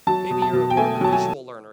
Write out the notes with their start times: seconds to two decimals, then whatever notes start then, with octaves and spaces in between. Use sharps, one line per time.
0.07 F#3 A5
0.31 B2
0.42 A5
0.53 B2
0.70 G5
0.77 A3 G#5
1.01 F#3 A5
1.13 G#5